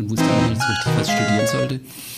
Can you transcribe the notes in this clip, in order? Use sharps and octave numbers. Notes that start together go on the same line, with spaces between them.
E3 C4 D#4
G#5 F6 F#6
B2 D#3
G#3 F5 B6
C#5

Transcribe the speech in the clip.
und wusste immer nicht so richtig, was ich studieren sollte.